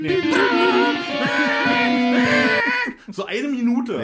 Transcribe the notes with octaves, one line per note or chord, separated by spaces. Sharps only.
F4
D4
C#4
B3 F5
C#4
D4
F4
C#4 D5
D5
B3 F5
A3 D5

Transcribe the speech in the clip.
Nee. So eine Minute.